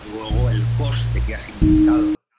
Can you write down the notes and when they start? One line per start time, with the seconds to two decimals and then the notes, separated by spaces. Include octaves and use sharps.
0.30 A#1
1.62 D#4